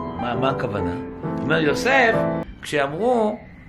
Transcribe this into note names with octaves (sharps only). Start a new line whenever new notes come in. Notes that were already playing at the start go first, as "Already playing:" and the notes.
Already playing: E2 D3 B5 C6
G5
D3 G3
B4
F2 A4
E3 A3 C4
F2 B4
E5
E3 A3 C4 D5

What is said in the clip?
מה, מה הכוונה? אומר יוסף, כשאמרו,